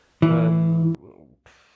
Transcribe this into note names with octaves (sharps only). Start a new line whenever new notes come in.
E3